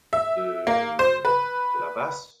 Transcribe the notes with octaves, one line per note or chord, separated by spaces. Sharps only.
E5
A#3
C5
B4